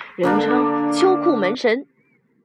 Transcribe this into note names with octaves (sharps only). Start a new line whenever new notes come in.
D3 A#3 D4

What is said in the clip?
人称“秋裤门神